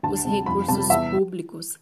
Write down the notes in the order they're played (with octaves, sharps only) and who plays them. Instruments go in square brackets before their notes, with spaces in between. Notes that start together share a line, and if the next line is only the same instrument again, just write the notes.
[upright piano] D2 A5
C3 G3
F2 B5
C3 G3 A5
E2 E5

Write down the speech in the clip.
os recursos públicos,